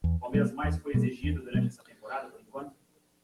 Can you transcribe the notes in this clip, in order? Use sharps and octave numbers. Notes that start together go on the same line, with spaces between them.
E2
B2 G3 A#3
E2
B2 G3 A#3
E2
B2 G3 A#3